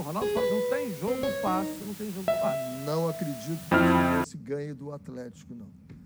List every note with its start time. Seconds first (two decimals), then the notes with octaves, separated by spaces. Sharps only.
0.22 G#4
0.37 B4
1.07 C4
1.23 C#5
1.47 D#4
2.28 E5
3.71 F2 C4 E4 F6